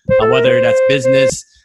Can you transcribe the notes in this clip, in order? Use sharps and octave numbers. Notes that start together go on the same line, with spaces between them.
C5
A4
A#4
C5
C5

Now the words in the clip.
uh, whether that's business,